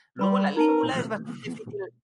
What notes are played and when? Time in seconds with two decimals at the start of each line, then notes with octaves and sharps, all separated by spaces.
0.19 G3 B4 B5 C6
0.57 D#4 A#4 A5
0.68 B4